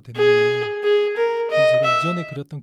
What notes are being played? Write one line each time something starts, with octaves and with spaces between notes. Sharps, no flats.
G#4
G#4
A#4
D#5
E5